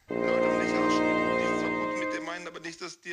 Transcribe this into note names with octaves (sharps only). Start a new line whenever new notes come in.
A#1 D#4 C5